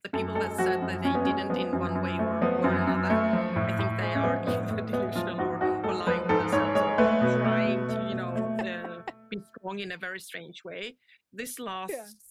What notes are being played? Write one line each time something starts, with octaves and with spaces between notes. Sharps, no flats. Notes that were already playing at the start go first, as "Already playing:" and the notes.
F#2 A4
G#3 A4
F3 F#4
F#2
F#2 C#4
B3
G#3 C#4
F3 B3
F#2
F#2
A3
F3 B3
F#2
F#2
A3
F3
A2
A2
G#3
C#4
F3 B3
A2 B3
A2 A3
G#3 B3
F3 F4
G#2 F#4
G#2 F#4
G#3 A4
F3 B4
G#2 A4
G#2 C#5
G#3 C#5
A3 B4
B2
A3
B2
A3
B2
A3